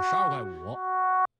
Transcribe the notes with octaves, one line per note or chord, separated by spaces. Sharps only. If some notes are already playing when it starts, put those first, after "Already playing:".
Already playing: F#4
F#4